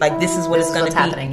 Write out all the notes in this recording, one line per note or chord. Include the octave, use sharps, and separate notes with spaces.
E4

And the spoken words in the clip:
Like this is what This it's going to be.